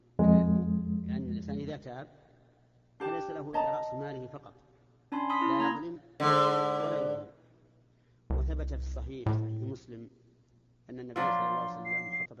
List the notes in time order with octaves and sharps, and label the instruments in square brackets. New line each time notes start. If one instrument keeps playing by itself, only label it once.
[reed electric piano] F2 G#3
[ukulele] D4 G4 A5
C#5 D#5 A5 A#5
[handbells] C#4 D4 G#5 A5 B5 C6
A5 B5 C6 D#6 E6 B6
C#4 E4
A#3 A#5 B5 G#6 A#6
[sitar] G#2 D3
[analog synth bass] C2
A2
[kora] F3 F#3 D4 [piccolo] C6
[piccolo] C7